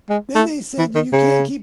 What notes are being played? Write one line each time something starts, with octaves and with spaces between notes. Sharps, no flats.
G#3
A3
E3
D#3
C#3